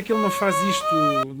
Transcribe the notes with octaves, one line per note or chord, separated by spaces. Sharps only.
C#5
C#5
D#5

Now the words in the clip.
é que ele não faz isto de